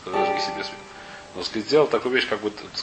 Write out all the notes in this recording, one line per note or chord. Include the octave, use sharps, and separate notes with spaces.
G3 G4 G#4 D5 A5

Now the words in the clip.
Когда зажги себе свет. Но сказать, сделал такую вещь, как бы